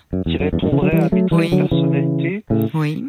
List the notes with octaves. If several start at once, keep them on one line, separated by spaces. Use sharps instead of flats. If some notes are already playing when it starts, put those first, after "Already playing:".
F#2
E2
F#2
E2 G2
F#2 A2
C#3 E3
D3 F#3
E3 G3
F#3 A3
E3 G3
D3 F#3
C#3 E3
A2 C#3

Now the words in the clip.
qui répondrait à mes traits Oui. de personnalité Oui.